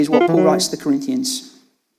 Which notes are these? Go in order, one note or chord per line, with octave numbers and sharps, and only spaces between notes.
B3
F4
E3
F#3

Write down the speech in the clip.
is what Paul writes to the Corinthians.